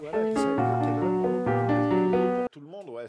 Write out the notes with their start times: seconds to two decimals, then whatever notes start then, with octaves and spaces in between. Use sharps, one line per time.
0.13 A3 A4
0.36 C#4 G#4
0.58 A#2 F#4
0.81 D4
1.02 F#3
1.24 B3
1.46 A#2 G4
1.69 D4
1.91 F#3
2.13 B3